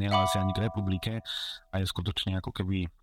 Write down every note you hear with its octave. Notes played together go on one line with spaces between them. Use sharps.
E5 F#5 B5 D6